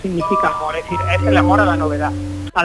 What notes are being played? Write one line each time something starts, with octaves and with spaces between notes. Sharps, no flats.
D#5 B5 D6
F#2 E6
D4 C5 C#5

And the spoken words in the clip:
significa amor, es decir, es el amor a la novedad. A